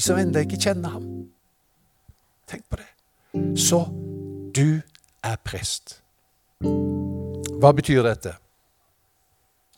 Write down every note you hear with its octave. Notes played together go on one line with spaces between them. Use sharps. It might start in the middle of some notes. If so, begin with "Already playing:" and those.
G2 G3 C4 F4
G2 D3 F3 D4 G4
F2 C3 G3 D4 A4